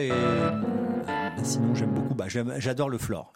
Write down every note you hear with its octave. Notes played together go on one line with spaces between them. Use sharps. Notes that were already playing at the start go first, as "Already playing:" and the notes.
F#2 D3 B4 D5 E5 E6
F3 A#3 B3
D4 A4 F5 A5 B5
A#2 C#3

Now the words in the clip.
Et euh, sinon, j'aime beaucoup. Bah, j'adore le Flore.